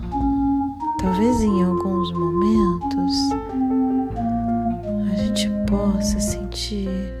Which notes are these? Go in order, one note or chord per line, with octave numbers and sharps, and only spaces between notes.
C#4
D#4
F4
F4
C#4
C4
A#3
G#3